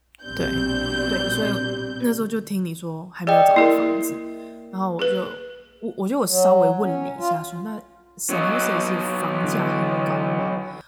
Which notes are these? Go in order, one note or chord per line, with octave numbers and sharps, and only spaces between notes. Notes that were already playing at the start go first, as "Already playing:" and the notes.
A#1 B2 G3 C4 D4 G6
G#4 D5 D#5 G5
A#3 E4 G#4 A#4
G#4 B4
F#3
C#4
F4
F#3 D#4
D3 E3